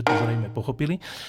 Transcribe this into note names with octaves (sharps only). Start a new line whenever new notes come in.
D#3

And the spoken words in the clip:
to zrejme pochopili,